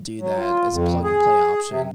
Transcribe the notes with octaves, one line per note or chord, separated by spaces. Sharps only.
F#3
F4
F2
G#4
C3